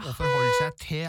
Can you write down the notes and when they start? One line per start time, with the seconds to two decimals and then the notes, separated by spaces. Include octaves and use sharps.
0.22 B4